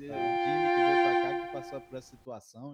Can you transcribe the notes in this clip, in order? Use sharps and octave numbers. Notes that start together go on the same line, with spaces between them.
F4 G5